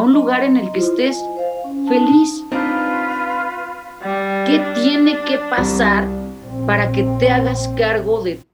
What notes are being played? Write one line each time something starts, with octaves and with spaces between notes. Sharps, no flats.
F#3 D#5 A#5 C6
E4 F4 C5 D#5
G#5
C5 F5
C#4
D#4 A5
C4 D4 D#4 F4 B4
G3
D4
C2
A#1 C4